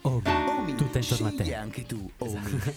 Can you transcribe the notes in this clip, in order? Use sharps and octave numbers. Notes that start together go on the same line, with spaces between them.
A3 D4 D#4 F#4 A5